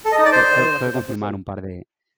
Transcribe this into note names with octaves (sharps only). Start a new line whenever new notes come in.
A4
D#5
D#4
D5
C5